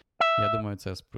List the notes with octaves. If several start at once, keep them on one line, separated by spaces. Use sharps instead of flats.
E5